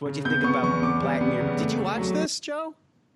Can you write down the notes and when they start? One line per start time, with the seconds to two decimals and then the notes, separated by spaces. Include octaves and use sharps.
0.06 C#3
0.25 B3 G6
0.44 B3 C#6
0.63 E2 C#6
0.82 B3 D6
1.02 G3
1.21 B3
1.40 C#3
1.59 A3
1.78 A3
1.98 F#3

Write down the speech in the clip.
What do you think about Black Mirror? Did you watch this, Joe?